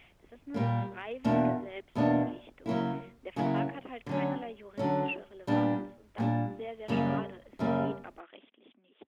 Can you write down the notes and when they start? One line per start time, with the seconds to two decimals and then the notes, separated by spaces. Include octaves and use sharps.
0.54 A#2 G3 A#3
1.24 E2 B2 A#3 D4
1.95 E2 B2 A#3 D4
2.66 C#3 F#3 A#3 E4
3.36 C#3 F#3 A#3 E4
4.06 D3 F#3 C#4
4.78 D3 F#3 C#4
5.47 A#2 G3 B3 D4
6.18 A#2 G3 B3 D4
6.88 F#2 C#3 G3 A#3
7.59 F#2 C#3 G3 A#3